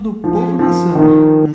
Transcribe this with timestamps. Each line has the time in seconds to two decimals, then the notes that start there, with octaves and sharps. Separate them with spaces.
0.24 F3
0.59 F3
0.95 D#3